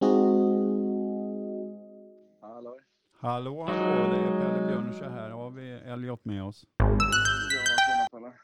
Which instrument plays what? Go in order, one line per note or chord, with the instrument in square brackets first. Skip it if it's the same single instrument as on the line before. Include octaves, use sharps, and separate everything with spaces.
[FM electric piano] G#3 C4 D#4 F#4 G#4 D#5
[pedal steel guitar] F#3 G#3 D#4
[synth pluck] G#1
E6
F#6
G6
B6
G6
G5